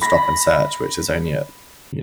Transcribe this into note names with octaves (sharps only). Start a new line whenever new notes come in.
B5 A#6